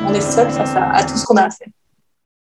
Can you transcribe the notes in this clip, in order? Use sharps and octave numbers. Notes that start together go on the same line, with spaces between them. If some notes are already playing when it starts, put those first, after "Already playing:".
Already playing: E1 D3 E4
D4
A1
C4
D3 C4
E2 C4
E1
E2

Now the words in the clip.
on est seul face à, à tout ce qu'on a à faire.